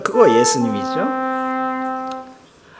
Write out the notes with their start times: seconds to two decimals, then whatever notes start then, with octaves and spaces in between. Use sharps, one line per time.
0.13 A4
0.62 C4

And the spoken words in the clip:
그거 예수님이죠.